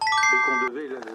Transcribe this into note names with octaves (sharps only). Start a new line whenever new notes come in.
A5
B6
D6
G6
C7